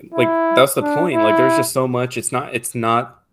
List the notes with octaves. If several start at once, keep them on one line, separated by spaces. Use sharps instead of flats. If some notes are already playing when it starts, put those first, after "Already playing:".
E4
D4
E4